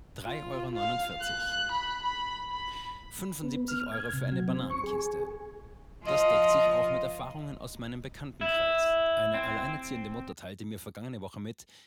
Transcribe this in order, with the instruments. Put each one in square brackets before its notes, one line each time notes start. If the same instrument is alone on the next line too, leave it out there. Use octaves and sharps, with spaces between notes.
[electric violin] F4
F5
F#6
B5
B5
B5
[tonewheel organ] B3
F6
G#6
C3
F#3
C4
C#6
G#4
[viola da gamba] F3 F4 D#5
[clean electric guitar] E4
C4